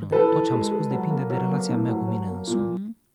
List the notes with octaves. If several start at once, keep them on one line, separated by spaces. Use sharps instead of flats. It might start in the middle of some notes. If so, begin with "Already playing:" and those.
E3 A4 B4
E3
G#3
G#3
F#3
A#3
F#3
A#3
A2
F#3
F#3
A#3
A#2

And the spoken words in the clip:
Nu. De... Tot ce am spus depinde de relația mea cu mine însumi. Mm-hmm.